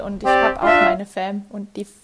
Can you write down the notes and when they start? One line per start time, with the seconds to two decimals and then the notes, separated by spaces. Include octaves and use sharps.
0.24 C4 G4 D5
0.63 D4 F4 E5